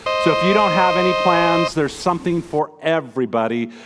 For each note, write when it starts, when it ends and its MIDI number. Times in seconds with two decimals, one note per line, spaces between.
0.06 1.67 72
0.06 1.67 75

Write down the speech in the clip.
So if you don't have any plans, there's something for everybody.